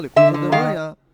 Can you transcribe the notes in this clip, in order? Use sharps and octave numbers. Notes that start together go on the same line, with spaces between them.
D3 E5
D3
D#3 F5